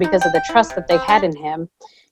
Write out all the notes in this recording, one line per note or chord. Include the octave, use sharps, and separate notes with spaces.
D#4
G5
G5
E4
C3
C4
D4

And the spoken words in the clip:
because of the trust that they had in him